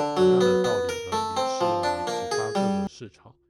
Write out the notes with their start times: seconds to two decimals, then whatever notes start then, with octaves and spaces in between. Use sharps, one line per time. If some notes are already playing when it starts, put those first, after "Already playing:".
Already playing: D3
0.17 F#3
0.41 B3
0.64 B3
0.89 A#4
1.12 A3
1.37 C4
1.61 F3
1.83 D4
2.07 A#3
2.31 G#4
2.55 G3